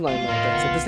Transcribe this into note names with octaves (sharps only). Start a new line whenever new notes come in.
G#3 A3 C4 F4
A2 A#3 D#4 F4
F#1 C2 D3 B3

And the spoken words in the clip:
nagyon-nagyon tetszett, ezt